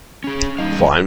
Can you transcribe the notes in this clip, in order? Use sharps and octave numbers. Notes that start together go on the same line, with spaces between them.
C#4 G#4
D#2 G3 D#4 F5
G#3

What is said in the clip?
Fine.